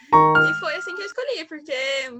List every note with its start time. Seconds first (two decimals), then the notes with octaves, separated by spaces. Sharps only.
0.12 D#3 A#5 C#6
0.35 F6